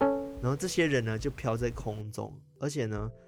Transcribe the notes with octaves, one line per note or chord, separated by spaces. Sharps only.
C#4 A4